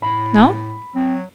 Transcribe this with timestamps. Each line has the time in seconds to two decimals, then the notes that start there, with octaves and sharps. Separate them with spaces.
0.02 A2 B5
0.95 F#3 C4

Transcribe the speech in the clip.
¿no?